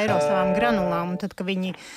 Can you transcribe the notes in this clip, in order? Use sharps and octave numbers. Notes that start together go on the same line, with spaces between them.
D3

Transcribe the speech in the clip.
eiro savām granulām, un tad, kad viņi